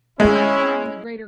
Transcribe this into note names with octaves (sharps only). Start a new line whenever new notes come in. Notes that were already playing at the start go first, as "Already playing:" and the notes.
G#3 C#4 E4